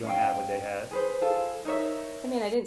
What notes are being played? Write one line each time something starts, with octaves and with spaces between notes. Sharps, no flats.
C#4 F5 G5
G#4 B4 C5
F4 G#4 A4 F5
D#4 A#4 C#5 E5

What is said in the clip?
don't have what they have. I mean, I didn't